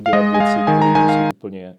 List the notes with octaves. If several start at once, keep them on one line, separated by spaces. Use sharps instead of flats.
F5
G#3 D#5
G#5
G#3 F5
D#3 G#5
A#5
D#3 G#5
F5